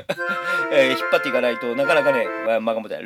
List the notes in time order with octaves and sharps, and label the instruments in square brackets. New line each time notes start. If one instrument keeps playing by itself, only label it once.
[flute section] F4 C5 G6
F6
E6
F6
E4 A#4
E6
F4 A4 C5 F6
F4 C5
F4 A#4 F6
E4 A4 C5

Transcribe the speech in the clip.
えー、引っ張っていかないとなかなかね、まがもたい。